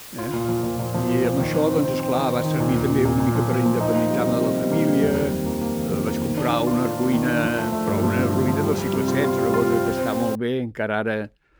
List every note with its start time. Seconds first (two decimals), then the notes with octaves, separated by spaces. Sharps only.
0.19 F4
0.33 A#2
0.48 F3
0.63 A#2
0.79 A#2
0.94 F3
1.08 F4
1.24 A#2
1.39 D#3
1.54 C4
1.69 C4
1.85 C4
2.00 C4
2.14 D#3
2.29 D#3
2.44 D#3
2.60 A#2
2.75 A#2
2.90 A#2
3.05 A#2
3.20 A#2
3.35 F3
3.50 F3
3.66 F3
3.81 D#4
3.95 A#3
4.10 G3
4.26 C3
4.41 C3
4.56 G3
4.71 A#3
4.86 G3
5.01 F2
5.16 D#3
5.32 F2
5.46 A#3
5.61 A#3
5.77 D#3
5.91 F2
6.07 A#3
6.22 D#3
6.37 D4
6.52 D4
6.67 F4
6.82 A#3
6.98 A#3
7.13 D#3
7.27 D4
7.43 F3
7.58 A3
7.72 A3
7.88 G2
8.03 F3
8.18 D3
8.33 F3
8.48 F3
8.63 G3
8.78 G3
8.93 C3
9.08 F4
9.24 F4
9.39 G3
9.54 F4
9.69 C4
9.84 C4
9.98 C4
10.14 C4